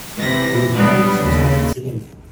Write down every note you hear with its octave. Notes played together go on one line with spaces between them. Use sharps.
C3 E3 A#6
F#3 G3 B3 D4
D#2 C#3